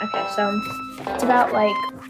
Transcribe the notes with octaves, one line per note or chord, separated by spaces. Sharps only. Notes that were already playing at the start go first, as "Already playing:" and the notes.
Already playing: E6
G3
G3
F#3
E3
F#3
C6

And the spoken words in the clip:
Okay, so it's about like